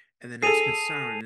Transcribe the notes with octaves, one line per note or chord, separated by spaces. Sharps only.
G#4 A4 C7 D#7 F7